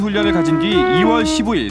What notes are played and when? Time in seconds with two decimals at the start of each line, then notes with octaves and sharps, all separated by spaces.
0.15 E4
0.75 F#4
1.04 D#4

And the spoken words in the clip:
훈련을 가진 뒤 2월 15일